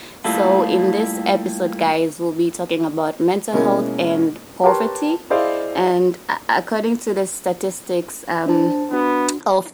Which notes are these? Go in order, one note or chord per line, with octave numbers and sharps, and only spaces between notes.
G3 A3 A#3 E4 F4 A4
B2 G#3 A#3 C#4 E4 A#4
G4 A#4 B4 C#5 A5 C6
E4 G#4 C5 D5 D#5 F5
D4 C5 A5
B3 D4 F#4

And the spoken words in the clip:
So in this episode guys we'll be talking about mental health and poverty and according to the statistics um, of